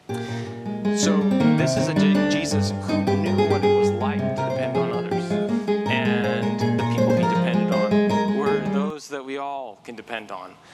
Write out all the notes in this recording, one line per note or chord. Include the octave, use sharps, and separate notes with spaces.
A#2 G4
A#2
A#2
G#3
G#3
G3 D4
G3
C4
D#3 A#3
C3
D#3 C4
G3 D4
D2 D4
D2
G2
G2
G2 D#4
G2 G4
G2 A#4
G#4
G2
G4
G2 G#4
G2
G#3
C3
C3 A#4
C5
C3
A#4
F3 G#4
F3 G#4
F3 G4
G#3 F4
G#3 A#3
G#3 G#4
A#2 A#4
G#3
A#2 C5
G#3 A#4
A#2 G#4
A#2 A#4
G#3 C5
C5
F3
A#4
F3
G#3
G#3 C5
G#3
G#3 A#4
G#3
D#2 G#4
G3